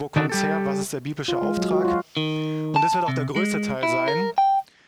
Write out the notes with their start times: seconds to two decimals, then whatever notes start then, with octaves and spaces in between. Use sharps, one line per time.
0.16 D#3 D4 D#4 F#4 A4
0.30 G3 G4 A4
1.28 F4
1.42 G#3
1.57 F#3
1.72 F#4
1.85 F4
2.17 D#3
2.76 A5
3.08 C3
3.36 G#3
3.83 E4
4.08 A#4
4.38 G5